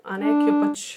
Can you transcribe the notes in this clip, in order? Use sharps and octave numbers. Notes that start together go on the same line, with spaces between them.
D4